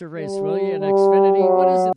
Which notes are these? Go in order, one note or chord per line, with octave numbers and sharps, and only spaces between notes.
G3
G3
F#3